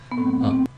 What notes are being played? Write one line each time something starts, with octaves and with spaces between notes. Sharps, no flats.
B3
A2 F#3 A3 C4
C4